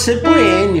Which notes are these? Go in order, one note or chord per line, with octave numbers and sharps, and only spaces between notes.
E4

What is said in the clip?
ser por N.